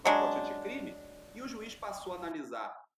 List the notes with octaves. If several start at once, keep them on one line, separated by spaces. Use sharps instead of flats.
F#3 G#3 D4